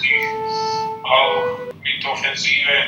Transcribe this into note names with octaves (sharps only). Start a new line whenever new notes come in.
A4
B4